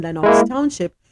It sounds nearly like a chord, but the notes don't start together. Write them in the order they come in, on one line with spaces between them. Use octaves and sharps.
G#3 E4 A#3